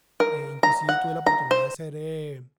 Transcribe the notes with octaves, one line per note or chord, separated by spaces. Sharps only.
A#4
A#5
F#5
A#5
C5